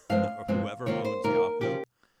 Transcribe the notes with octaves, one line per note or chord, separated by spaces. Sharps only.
G2 F3 G#3 C4 F5
G2 F3 G#3 C4
C3 D#3 A#3 F4 C#5
C5
C3 D#3 A#3 F4 A#4
C#3 F3 G4